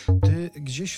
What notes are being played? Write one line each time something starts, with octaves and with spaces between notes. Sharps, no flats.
F#2
G2